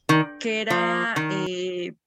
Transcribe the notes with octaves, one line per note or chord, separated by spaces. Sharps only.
D#3
F3
D#3